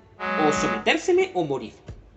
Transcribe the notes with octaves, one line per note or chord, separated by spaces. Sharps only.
F#3 G#3